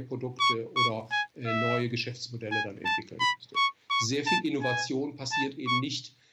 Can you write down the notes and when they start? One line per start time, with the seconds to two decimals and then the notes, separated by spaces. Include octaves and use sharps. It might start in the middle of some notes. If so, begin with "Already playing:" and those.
0.40 C#6
0.76 C#6
1.12 G#5
1.46 E5
2.52 G#5
2.86 A5
3.21 B5
3.56 C#6
3.91 C#6
4.27 A5
4.62 G#5
5.32 A5
5.67 C#6